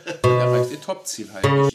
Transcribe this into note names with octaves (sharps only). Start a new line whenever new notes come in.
B2
C#3